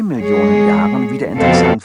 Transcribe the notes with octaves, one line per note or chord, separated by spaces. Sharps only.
G#3 G#4 C#5
F2 B2 F3 C4 A4 F5